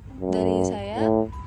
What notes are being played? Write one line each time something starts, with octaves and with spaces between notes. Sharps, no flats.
F#2
A2